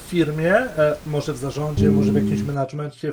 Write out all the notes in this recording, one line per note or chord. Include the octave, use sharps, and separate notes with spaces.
G#2 G3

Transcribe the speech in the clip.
firmie, może w zarządzie, może w jakimś managemencie